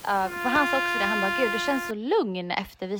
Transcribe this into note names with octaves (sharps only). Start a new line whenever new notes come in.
F4